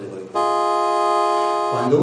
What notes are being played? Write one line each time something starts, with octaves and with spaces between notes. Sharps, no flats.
F4 G#4 D#5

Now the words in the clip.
egoico. Cuando